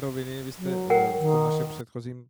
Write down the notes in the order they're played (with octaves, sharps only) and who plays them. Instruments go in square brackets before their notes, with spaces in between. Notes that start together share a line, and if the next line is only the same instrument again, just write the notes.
[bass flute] F#3
[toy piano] A#4 F#5 G5
[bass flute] D#3